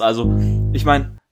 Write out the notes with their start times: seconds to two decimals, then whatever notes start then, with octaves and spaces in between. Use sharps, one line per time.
0.23 G#1